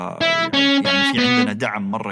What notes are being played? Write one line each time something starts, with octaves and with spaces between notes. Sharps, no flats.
E4
C#4
C#4
B3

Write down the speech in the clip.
يعني في عندنا دعم مرة